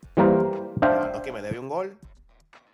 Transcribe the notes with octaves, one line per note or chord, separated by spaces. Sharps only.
E3 G3 A#3 A#4 C5
D4 C5 E5 F5 G5